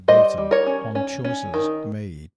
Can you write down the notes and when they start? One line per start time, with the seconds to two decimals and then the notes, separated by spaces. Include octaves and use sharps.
0.08 G3 C5 D#5
0.38 G3
0.51 A#4 C#5
0.67 C#4
0.95 C#4
1.25 C#4
1.54 D#3